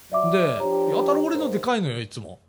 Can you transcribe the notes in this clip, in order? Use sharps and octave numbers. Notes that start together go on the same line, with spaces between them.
F#3 D5 E5 D6
F3 D4 G4 C#5 A#5
G#2 A#4 C5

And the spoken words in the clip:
いで、やたら俺のでかいのよ、いつも。